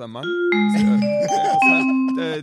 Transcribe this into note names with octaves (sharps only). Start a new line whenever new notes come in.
F4
G#3
D5
G5
C4